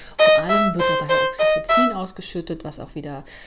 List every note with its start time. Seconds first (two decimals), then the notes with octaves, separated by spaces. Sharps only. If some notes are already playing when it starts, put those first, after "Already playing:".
0.19 D#5
0.49 E5
0.79 C5
1.09 C5
1.39 D#5
1.69 E5